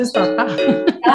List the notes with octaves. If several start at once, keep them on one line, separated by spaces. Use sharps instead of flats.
D#4 A4 C#5
D#4 F#4 A4 C#5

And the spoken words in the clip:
du starta. ja,